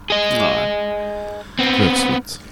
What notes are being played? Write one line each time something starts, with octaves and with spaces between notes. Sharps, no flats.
G#4 D#5
B3 C4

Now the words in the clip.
Nej. Plötsligt.